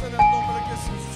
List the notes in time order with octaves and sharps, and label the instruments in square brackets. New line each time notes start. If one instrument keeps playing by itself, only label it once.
[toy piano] G#5